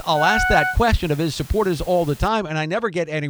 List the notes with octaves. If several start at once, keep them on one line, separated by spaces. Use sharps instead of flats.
F#5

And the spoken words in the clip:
I'll ask that question of his supporters all the time, and I never get any